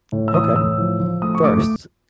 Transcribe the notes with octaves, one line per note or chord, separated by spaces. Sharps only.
A2
E6
E3 D#6
A2 E6
F3
F3
A3 D#6
C#6
A3 D6